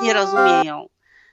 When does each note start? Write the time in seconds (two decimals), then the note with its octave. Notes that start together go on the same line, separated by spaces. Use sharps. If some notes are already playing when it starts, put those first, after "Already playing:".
Already playing: G4
0.36 C4 F5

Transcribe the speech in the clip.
nie rozumieją.